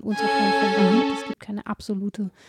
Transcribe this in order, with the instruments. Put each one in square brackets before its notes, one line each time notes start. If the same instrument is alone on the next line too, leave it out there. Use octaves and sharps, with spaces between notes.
[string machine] C#4 A4 [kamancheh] G#5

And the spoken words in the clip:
unsere Form von Wahrheit. Mhm. Es gibt keine absolute